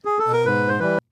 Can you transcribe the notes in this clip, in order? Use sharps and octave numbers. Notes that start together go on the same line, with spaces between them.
G#4
A4
A#4
G#2 B4
C5
E3 G3 B4